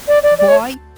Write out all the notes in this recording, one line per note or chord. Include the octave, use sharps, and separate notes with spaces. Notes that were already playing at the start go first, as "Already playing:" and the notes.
D5
D5
D5
C#5